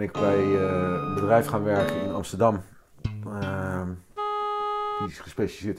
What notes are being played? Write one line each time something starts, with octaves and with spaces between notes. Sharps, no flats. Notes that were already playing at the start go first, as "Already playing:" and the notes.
F2 D3 G#3 D#6
D3
E2 A3 D#6
G#2
C#3 C4
G#4